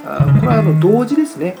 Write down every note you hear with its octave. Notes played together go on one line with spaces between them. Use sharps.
D3
C#3
G#3
E3
D#3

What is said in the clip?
これはあの同時ですね。